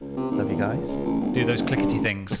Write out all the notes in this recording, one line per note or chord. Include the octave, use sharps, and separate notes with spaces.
C#2
C3
D#2
E2
C#2
C#2
A1
G1
D#2
F#1
G2
A1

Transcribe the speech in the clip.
Love you guys. Do those clickety things.